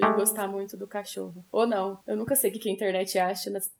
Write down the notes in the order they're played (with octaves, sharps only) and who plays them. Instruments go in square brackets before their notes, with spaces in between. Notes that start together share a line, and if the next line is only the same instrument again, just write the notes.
[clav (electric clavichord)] G#3 A3 G4